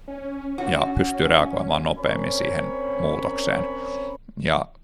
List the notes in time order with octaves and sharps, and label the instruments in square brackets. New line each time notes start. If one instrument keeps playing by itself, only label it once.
[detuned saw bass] C#4
[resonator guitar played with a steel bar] F#4
[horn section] C4 C#4 A#4 C#5 B5